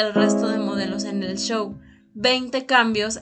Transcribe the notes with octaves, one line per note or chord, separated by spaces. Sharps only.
G#3 C4 E4 C#5 D#5 E5